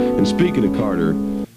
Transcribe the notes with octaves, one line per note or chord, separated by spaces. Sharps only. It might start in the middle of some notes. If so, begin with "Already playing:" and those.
Already playing: A3 B3 C#4 F#4
G#3
C#4
G#3